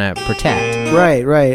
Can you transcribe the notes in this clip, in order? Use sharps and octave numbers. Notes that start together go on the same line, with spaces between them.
G4
A#2
D#4